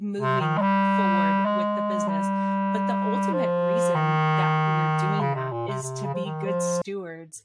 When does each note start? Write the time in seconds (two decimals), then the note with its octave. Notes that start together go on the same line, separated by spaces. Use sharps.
0.20 C3
0.40 D#3
0.57 G#3
0.62 G3
1.45 G#3
2.08 G3
3.33 F3
3.95 D#3
5.21 C#3
5.36 C3
5.52 A#2
5.68 C3
5.83 C3
6.05 C#3
6.14 F3
6.25 D#3
6.45 F3